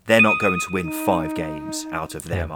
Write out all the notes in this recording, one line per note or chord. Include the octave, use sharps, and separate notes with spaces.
D#6 D#7
D#4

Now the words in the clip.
They're not going to win five games out of them, Yeah.